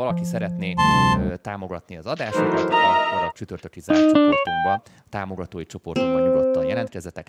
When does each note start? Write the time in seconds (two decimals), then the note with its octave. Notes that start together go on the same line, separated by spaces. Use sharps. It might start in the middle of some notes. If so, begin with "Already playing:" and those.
0.10 F3
0.78 F1 D2 G3 A5 C6
2.32 E3 F#3 A3 D#4 A#4 C5
2.71 A#4 D#5 E5 A#5
3.90 D#4
4.15 D4
4.32 C#5
4.47 G5
5.96 C4